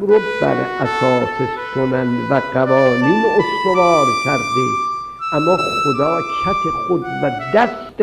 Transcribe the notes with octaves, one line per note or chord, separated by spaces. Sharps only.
B4
F#4
A4
A4
B4
B4
D5
A5
B5
D6
E6
E6
D6
F#5
E5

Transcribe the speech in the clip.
رو بر اساس سنن و قوانین استوار کرده. اما خدا کت خود و دست